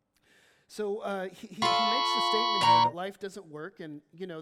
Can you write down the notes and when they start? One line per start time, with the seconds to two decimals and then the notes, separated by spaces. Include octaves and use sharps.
1.62 F4 A4 B5 C#6
2.61 A#2 A#5